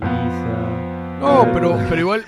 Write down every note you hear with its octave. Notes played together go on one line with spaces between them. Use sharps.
F2 F3 B3
B2 F#3 B3 F4